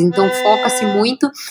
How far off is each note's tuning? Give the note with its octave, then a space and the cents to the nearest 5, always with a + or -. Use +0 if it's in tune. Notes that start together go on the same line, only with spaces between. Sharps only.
B3 +45 B5 +10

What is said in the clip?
então foca-se muito